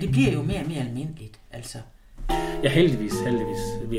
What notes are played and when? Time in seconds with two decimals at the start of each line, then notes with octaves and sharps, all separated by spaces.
0.07 C3
0.24 B2
0.52 D4
2.29 E3 F4 G#4 D#5 G5 A#5
3.11 A2 G3 G#3 B3 F#4 A#4 A5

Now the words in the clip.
det bliver jo mere og mere almindeligt, altså. Ja, heldigvis, heldigvis. Vi